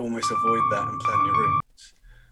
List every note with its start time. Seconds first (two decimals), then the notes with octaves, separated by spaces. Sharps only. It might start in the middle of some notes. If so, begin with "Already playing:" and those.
0.23 D6
0.35 D6
0.47 D6
0.60 C#6
1.05 D6
1.13 C#6
1.20 D6
1.35 C#6
1.44 D6